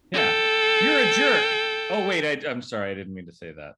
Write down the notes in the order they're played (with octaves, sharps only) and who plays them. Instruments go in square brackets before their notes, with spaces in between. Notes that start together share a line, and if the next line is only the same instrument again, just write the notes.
[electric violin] A4 G5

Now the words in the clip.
Yeah, you're a jerk. Oh wait, I, I'm sorry, I didn't mean to say that.